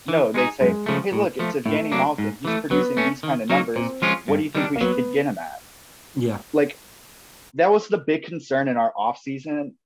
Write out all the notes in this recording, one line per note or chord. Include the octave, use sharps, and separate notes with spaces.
E3
G#3 B3 D#4 G#4
F#2 G#3
C#3 F3 A3
A2
F3 A3
A2 A3
F#3 A#3 D4
G#2
E3 A3
F#3 B3
A3 C#4
D#3
F#3 A#3 D#4
A#2 C4
F3 G#3 C#4 F4
G2
D#3 G3 B3 D4
A#3
F#3 B3